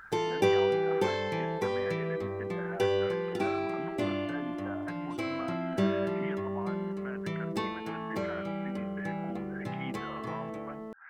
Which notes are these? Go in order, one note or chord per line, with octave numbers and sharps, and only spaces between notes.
E3 F4 A4
G2 G4 B4
E3
G2 A4 C5
E3
G2 G4 B4
E3
G2
F3
G2 G4 B4
F3
F4
G2 E4 G4
F3
G2 D4 F4
F3
G2
F3
G2 C4 E4
F3
G2 G3
F3
G2
F3
F2
E3
F2 A3
E3
F2 G3
E3
F2
E3
D2
C3 E3
D2 A3
C3 E3
D2